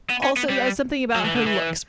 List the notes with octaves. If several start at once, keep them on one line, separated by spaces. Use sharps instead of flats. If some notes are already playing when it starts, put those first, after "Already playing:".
B3
C#4
B3
G3
F#3
E3
D3
E3